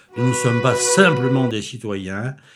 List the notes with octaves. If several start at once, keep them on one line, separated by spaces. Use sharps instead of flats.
F#4 B4